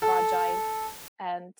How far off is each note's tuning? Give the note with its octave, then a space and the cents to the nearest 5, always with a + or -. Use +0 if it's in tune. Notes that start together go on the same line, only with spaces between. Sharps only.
A4 -10